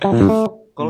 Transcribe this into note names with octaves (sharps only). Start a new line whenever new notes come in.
G3
A#2
G2
A3